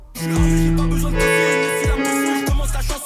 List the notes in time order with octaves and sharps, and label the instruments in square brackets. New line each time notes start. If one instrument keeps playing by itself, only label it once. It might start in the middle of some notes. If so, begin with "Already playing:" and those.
[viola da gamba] E3
A4 B4 C#5
C#4 G#4